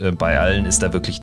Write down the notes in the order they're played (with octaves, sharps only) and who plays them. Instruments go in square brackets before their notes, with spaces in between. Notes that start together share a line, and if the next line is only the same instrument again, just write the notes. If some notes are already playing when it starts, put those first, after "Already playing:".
[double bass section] C#2 B2 A3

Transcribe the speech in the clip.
äh, bei allen ist da wirklich